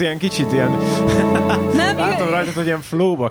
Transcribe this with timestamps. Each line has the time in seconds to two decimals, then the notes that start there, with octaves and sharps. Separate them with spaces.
0.23 F#2 D3 G#3 E4 A4 C#5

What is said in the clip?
ilyen kicsit ilyen... Nem, Látom rajtad, hogy ilyen flowba